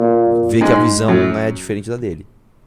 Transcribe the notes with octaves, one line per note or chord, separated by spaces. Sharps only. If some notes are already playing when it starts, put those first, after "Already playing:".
Already playing: A#2
G#2 G#3
F#2 F#3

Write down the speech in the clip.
vê que a visão é diferente da dele.